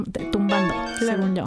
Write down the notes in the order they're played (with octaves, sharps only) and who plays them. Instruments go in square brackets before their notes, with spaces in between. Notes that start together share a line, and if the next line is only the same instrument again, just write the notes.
[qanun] E3 F#4
[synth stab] C#5 A5 C#6
[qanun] A#3 D#5
[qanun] D5 F#5 A5 [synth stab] G6
[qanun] C#4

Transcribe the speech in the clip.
tumbando, según yo.